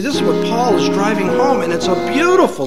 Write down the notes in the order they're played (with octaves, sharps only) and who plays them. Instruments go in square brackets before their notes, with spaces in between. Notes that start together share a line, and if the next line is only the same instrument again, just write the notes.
[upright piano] F3 G#3 C#4 G#4 [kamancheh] D#4
[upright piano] F3 G#3 C#4 G#4
A#2 F#3 B3 F#4 B4
[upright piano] A#2 F#3 B3 F#4 B4 [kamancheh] F4
[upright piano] F4